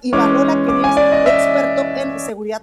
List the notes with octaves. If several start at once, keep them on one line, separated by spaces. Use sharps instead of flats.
E3 G#3 C#4 D6
D6
G#5
D5
D#5
E5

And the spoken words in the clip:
Ibarrola, quien es experto en seguridad